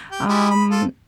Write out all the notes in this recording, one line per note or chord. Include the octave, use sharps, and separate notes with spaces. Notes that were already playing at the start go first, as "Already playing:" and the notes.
G4
G3 E4
B5
F4 A4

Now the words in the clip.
ам,